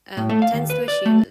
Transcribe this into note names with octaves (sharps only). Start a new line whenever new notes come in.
A2
A3
F5
D#2
B4
D5
A3